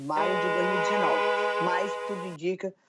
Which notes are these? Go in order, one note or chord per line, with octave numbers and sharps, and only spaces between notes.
G#3 B4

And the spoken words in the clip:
maio de 2019. Mas tudo indica